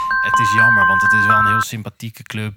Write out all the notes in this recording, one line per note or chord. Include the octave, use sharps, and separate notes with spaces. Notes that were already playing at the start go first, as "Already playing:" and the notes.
Already playing: C6
G6
C6
G6
C6
G6
E6